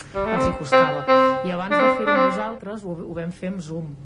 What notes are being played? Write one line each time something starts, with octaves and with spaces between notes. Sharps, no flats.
G3
A3
C4
C4
C4
D4
C4
D4
C4